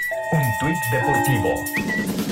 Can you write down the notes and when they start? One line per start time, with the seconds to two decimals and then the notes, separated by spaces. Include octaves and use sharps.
0.11 D#5 E5 A5
1.00 D4 F4 C#5